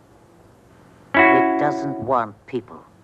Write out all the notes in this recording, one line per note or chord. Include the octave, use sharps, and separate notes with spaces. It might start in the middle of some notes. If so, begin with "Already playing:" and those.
C#4 E4 F#4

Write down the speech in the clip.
It doesn't want people.